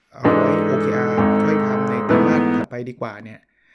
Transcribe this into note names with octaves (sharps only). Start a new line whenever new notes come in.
G#2 E3 G#3 D4 A4
G#1 G#2 G#3
G#2 E3 A3 B3 E4 B4